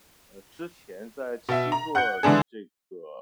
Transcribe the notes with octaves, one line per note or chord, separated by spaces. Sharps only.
B2 E5
A#5
F#5 F#6 G6 C#7
D3 E3 G#3 D4 G#4